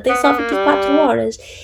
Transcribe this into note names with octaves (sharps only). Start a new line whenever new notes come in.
B3
B3
A#3
G3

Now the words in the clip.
tem só 24 horas